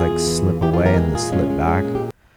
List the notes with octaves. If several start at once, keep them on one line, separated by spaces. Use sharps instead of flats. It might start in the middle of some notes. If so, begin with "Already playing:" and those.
Already playing: F4 G#4
E2
E3
E2
E3 E4 G4
F4 G#4
E2
G4 A#4
G#3
A#2 F4 G#4
G#3 C#4 F4
G#3
G#3
A#2
G4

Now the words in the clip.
like slip away and then slip back.